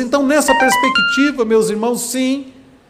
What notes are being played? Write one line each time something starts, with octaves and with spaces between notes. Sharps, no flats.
A#5
G5
B5
C6
F6